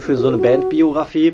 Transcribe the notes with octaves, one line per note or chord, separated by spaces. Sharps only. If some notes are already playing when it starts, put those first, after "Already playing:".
F#4
G#4
A#4
E4
F#4